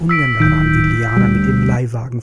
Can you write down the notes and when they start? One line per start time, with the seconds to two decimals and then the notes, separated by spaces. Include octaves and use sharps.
0.09 E6 B6 D7
0.40 D1 D#3 G6 D7
1.16 D2 G3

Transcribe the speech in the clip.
ungern daran, wie Liana mit dem Leihwagen